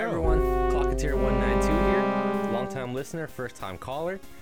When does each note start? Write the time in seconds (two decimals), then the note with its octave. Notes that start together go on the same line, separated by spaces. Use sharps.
0.24 G1 C3 F#4
1.16 G3 G#3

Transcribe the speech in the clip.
Hi everyone, Klokateer192 here, longtime listener, first time caller.